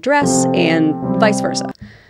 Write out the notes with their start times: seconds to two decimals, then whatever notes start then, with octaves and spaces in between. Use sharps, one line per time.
0.21 C3 F3 C4 A4
1.02 C3 G3 C4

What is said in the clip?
dress, and vice versa.